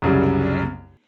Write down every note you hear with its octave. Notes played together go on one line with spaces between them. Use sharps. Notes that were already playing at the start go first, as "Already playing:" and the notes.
C2 F#2 C#3 G3